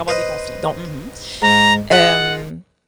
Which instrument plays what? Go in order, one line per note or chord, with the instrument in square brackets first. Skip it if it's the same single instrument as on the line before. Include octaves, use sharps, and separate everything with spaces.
[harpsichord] B4 C5 D#5
[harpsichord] G#2 [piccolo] A#5
[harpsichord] F4 G#4 D#5 [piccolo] F#5